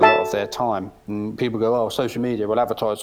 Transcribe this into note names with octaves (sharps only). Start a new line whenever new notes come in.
F#4 A4 E5 A5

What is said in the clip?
a lot of their time. And people go oh social media we'll advertise